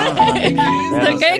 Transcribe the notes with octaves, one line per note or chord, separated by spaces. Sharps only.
E2 A5
C#3 E3 B3
A5
F#2 B5
C#3 G#3 D4